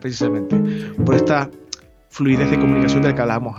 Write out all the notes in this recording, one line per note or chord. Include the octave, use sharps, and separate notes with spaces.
D4 G#4 B4 C#5
D#3 G#3 A4
F#2 A#2 D3 E3 F3
D4 D#4 F#4 A4 C5
C#2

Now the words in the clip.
precisamente, por esta fluidez de comunicación de la que hablábamos